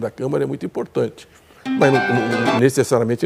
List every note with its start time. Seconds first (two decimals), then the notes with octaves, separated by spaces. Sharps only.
1.65 C4
1.81 G5 A5
1.93 G3 C5 F#5 G5
2.15 B3
2.31 G#4 B4 C5
2.45 G3 C#4 E4 E5 G5 A5